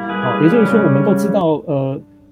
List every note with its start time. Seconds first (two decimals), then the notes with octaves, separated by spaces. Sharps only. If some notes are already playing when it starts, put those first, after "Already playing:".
Already playing: G3 A#3 E4
0.09 G#4 B4
0.49 C#3 G3 C#4